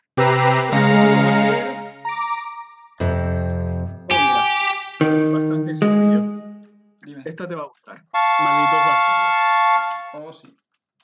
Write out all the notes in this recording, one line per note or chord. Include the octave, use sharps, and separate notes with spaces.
C3 G4 B4 A#5 E6 C7
C#3 G#3 F5 A#5 A#6 C#7
A#5 D6
F2 C3
G4 G#5
D#3
G#3
F5 A5 C#6